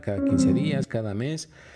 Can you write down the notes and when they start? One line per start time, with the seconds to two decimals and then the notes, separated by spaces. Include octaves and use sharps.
0.18 C#4
0.29 A2 E3 G3 C4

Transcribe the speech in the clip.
cada 15 días, cada mes,